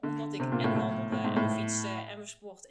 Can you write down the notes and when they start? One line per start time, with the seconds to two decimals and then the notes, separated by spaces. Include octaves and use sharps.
0.03 D3
0.40 C3
0.52 A#2
0.64 A2
0.76 A2
1.12 A2
1.24 G#2
1.36 A2